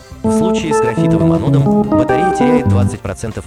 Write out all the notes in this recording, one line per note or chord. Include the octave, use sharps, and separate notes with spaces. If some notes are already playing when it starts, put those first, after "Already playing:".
A3
A4
E3
E3
C#3
G#3
D#4
G4
B3
G2